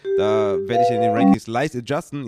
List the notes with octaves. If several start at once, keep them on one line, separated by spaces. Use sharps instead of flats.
G4
B4 F5
G3 C#4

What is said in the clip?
Da werde ich in den Rankings leicht adjusten.